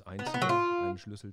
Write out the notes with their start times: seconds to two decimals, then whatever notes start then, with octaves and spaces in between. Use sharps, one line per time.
0.19 B3
0.27 D#4
0.34 B3
0.42 F#3
0.49 F4